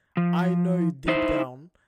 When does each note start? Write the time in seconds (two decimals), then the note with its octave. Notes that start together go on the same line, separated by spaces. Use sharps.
0.17 F3
1.08 D#4 E4 C5